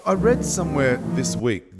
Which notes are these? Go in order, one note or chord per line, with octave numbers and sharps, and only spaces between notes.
C#2 D3 D#3 F3 G#3 A3
D2 G#2 D#3 G3 C4
A1 F#2 E3 F3 G#3 A#3